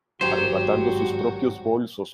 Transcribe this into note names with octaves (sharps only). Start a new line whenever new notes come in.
G#1 G2 F#3 F#4 G4 C5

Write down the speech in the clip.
arrebatando sus propios bolsos